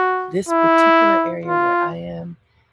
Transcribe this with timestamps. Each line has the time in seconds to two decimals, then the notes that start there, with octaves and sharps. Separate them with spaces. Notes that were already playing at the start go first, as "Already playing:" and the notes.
Already playing: F#4
0.49 E4
1.45 F4